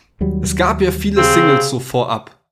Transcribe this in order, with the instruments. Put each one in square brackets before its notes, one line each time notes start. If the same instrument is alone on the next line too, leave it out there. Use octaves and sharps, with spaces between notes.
[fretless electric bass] D#2 F#3 G3
[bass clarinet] C#3 [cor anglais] C4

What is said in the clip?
es gab ja viele Singles so vorab.